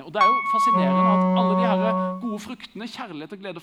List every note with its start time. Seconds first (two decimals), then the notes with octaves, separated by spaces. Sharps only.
0.21 C#6
0.73 F#3